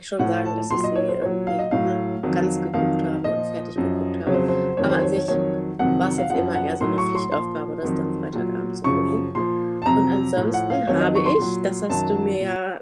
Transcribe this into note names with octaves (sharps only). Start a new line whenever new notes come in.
A2 F3 F#5
A5
A#2 F#3 C6
D#5
C#5
C5
A#2 F#3 C#5
F5
D#5
A2 F#3 F5
F2 D#3 F#3
F2 D#3 F#3 F5
A#2 F3 D#5
F#2 F3
F2 C#3 F#3 C#5
C5
C5
F2 D#3 F#3 C#5
C5
C#5
C#5
F2 D#3 F#3 C#5
F2 C3 D#3 F#3 F#5
F5
F#2 F3 F#5
F#5
A2 F#3 C6
C#6
C6
A#2 F3 C6
F2 D#3 F#3
A#2 F#3
F#2 C#3 F3 C#6
A#2 F3 C6
A5
F2 C3 F#3 A#5
A2 F3
F#5
F5
F2 D#3 F#3 C#5
D#5
C#6
C6
A#2 F#3
F#2 D#3 F#3 A5
A#2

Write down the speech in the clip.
ich, schon sagen, dass ich sie irgendwie ne, ganz geguckt habe und fertig geguckt habe. Aber an sich war es jetzt immer eher so eine Pflichtaufgabe, das dann Freitagabend zu gucken. Und ansonsten habe ich, das hast du mir ja